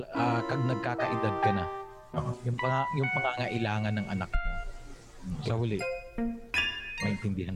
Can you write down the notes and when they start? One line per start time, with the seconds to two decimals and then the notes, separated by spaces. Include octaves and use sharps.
0.15 C#4 E4 F4 A#4 B5 E6
0.99 G4 D#5 A5 C6
1.43 G5 A#6
2.14 B2
2.59 B5
3.04 F#5
4.34 F5
5.79 C5 F5 D#7
6.18 A#3
6.54 B5 G#6 A6 D#7 F7
6.98 A#5 C7